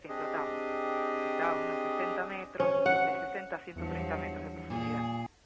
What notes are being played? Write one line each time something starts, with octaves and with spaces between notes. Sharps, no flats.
C4 D4 G4 G#4 D#5
C#4
F#5
E2 G2 F3 F#3 C#7
A#2 G#4